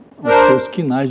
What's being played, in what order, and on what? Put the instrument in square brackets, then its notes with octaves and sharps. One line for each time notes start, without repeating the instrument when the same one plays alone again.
[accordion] D4
A#4
C5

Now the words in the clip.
os seus quinais